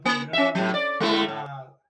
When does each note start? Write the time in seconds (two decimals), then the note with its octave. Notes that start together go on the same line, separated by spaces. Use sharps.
0.05 A#3
0.33 C#4 E5
0.55 A2 F#3
0.74 D5
1.00 G#3 A3 E4
1.28 A2